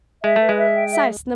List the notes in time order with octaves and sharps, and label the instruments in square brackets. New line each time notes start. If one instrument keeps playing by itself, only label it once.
[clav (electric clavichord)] G#3 [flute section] E5
[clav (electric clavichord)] A3
[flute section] B4
[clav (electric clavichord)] G#3
[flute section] E5
G5
E5